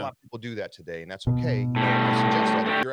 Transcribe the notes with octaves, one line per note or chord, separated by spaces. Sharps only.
B2
A2 G3
A3 D4 G4